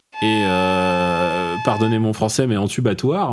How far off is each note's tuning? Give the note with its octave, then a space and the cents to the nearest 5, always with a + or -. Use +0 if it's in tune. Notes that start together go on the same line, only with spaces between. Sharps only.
A5 -25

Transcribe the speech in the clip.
euh, pardonnez mon français mais entubatoire.